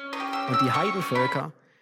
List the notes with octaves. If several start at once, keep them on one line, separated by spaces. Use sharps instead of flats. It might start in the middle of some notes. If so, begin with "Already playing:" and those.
Already playing: C#4
D#6
G4
E6
G4
E6
C#4 C#6
C#4
B5